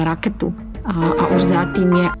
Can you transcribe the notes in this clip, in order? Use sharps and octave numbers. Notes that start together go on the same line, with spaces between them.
D4 D#4 A#4 B4
F2
C#3 F3 A3 A#3 C#4
F6
G4
C6 F6